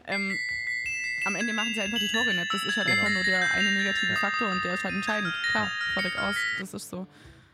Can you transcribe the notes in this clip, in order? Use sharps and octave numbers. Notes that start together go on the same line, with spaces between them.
C7
B6
B6
B6
E7
C7
E7
G#6
F7
F7
F#7
A6
F#7
E6
G#6
C7
A#6
A#6
G6
F7
A6
A6
D#6
D#6
D#6
D#6
D#7
G#6
F6
A#6
F7
F6
C#7
F6
B6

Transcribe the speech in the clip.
Ähm, am Ende machen sie einfach die Tore nicht. Das ist halt Genau. einfach nur der eine negative Ja. Faktor und der ist halt entscheidend. Klar, fertig aus. Das ist so.